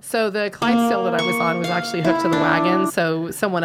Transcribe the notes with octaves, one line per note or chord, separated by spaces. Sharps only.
A#3
C#6
F5
E4
D4